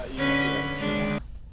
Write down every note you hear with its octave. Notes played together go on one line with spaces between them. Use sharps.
D3 C#4 B4
D#3 G#3 D4